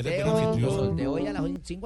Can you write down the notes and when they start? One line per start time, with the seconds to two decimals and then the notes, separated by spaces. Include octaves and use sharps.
0.25 E3 A3
0.54 A#2
0.63 C#3 G3
0.82 G2
0.91 E3
1.00 C#3 C#4
1.19 D4
1.38 C#4